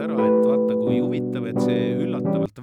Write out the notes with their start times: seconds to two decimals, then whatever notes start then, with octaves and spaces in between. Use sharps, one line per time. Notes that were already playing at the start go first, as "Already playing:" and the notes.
Already playing: A3 E4 G4 B4
0.17 A3 E4 G4 B4
0.87 B2 G3 B3 D4 F#4
1.55 B2 G3 B3 D4 F#4
2.25 E3 G3 C#4 G4 D5